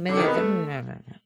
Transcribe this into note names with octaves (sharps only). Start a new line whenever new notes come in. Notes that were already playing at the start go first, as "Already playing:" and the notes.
D3
D#3
B3
A3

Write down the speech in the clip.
media dices, "Mm, no, no, no".